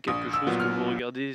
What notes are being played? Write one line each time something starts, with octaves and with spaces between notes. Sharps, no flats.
A#1 D#6
E6
A#2 F#3 B3
F6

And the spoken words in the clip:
quelque chose que vous regardez